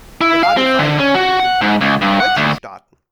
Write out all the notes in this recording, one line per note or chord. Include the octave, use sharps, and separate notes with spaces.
E4
F5
C4
D3
C#4
F#4
F#5
G#2
C#2
G2
F#5
D2